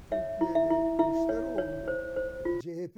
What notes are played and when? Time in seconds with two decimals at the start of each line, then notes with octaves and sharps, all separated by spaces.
0.12 C#5 E5
0.41 E4
0.55 E5
0.70 E4
0.99 E4 E5
1.29 C#5
1.58 C#5
1.88 C5
2.16 C5
2.45 F4